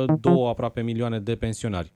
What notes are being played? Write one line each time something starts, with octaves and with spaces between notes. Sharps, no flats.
D#3
F3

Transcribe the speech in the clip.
aproape milioane de pensionari.